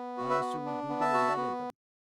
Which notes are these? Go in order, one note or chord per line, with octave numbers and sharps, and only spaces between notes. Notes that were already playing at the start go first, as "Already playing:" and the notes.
Already playing: B3
F#4
B4 E5
B3
D4
B3
E5 A5
F#4
B3